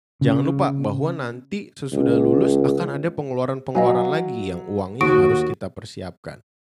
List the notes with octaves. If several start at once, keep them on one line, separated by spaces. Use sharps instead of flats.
C#3
C#2
F#3 D#5 F5 G#5
D#2 F#4 D#6 D7